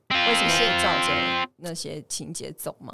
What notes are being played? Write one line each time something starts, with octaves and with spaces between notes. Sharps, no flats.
C4 F4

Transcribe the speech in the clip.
为什么不照着那些情节走吗？